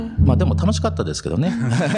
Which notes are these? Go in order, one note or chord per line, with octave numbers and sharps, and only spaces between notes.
F2 D#3 G#3